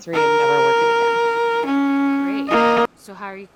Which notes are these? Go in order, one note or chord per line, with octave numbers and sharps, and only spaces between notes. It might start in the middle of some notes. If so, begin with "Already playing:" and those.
A#4
C#4
A#3 D#5